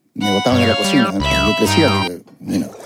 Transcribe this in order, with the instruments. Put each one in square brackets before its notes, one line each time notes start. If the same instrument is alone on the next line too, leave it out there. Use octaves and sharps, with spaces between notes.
[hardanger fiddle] F#5 B5
[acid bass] G2 [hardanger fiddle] C#5 F5
[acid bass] G3
[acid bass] C#2 [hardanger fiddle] E5 B5
[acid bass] G2 [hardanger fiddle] D#4 G5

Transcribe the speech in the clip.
Me botaban de la cocina ¿eh? cuando yo crecía porque